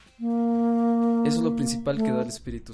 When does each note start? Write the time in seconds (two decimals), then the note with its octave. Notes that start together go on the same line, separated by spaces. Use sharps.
0.20 A#3
1.95 A3